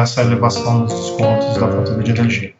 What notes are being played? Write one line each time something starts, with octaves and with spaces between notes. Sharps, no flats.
G2
A#3
F3
C#4
G2